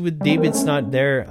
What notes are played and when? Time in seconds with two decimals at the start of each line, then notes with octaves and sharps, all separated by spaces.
0.21 G3
0.29 C4
0.38 A#4
0.46 A3
0.55 C#4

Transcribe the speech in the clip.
with David's not there,